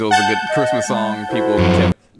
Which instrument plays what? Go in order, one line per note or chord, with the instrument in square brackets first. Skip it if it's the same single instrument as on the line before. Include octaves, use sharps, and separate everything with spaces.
[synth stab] F#5 A5 G6
[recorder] D#5
G#3
[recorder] E4 [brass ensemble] F#4 A4 C5
[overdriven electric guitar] F#2 F3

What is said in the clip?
It was a good Christmas song. People kept